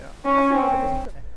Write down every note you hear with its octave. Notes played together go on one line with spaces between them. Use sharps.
C#4
C4